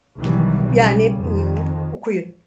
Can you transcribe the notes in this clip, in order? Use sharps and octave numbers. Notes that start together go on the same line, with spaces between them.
B1 D#3 E3 F#3 G3
C#3 G3
F2 D#3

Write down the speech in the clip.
Yani ıı, okuyun.